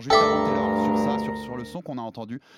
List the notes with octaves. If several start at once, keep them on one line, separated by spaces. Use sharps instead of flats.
D2 G2 A4 A#4 E5 G5 D6